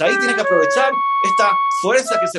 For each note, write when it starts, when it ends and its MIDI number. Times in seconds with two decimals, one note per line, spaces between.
0.06 0.37 67
0.44 0.88 73
0.92 1.89 85
2.08 2.28 76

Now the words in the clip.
ahí tiene que aprovechar esta fuerza que se